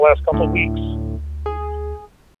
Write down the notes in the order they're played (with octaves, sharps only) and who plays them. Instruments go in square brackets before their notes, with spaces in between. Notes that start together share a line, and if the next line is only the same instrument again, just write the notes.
[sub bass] C#2
[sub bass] D2 [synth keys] A2 D3
[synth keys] G#4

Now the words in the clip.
last couple of weeks.